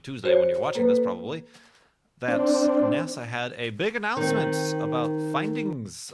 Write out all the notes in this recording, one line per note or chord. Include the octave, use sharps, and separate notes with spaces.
F#4 C5 C#5
A#3 A4 B4
C4 D4
D#3 C4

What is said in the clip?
Tuesday when you're watching this probably, that NASA had a big announcement about findings